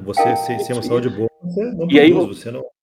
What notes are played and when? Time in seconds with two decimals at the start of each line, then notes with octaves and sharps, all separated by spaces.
0.17 E4 A4 A#4 D#5 F5 G5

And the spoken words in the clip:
Você se, se é uma saúde boa, você não produz, aí, você não